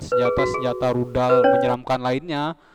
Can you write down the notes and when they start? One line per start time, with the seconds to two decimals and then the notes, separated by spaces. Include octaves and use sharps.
0.12 B4
0.25 G#4
0.38 F#4
0.54 G#4
1.30 B4
1.44 C#4 C#5